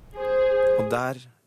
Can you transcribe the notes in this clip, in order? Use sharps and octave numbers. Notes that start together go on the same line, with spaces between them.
G#4 C5